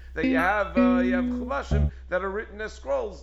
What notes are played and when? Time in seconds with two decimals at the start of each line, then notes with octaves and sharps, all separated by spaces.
0.23 C4
0.39 E6
0.77 B3
1.71 D2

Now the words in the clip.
That you have uh, you have chumashim that are written as scrolls.